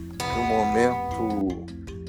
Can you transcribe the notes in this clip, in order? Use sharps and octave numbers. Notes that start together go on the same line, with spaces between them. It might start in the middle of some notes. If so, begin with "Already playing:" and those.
B3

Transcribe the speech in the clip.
de um momento